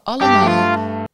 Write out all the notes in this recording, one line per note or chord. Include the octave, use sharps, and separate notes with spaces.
G2 G4
A3
F4